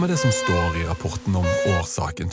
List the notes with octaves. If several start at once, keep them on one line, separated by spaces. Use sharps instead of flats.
C5
C#5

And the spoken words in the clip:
med det som står i rapporten om årsaken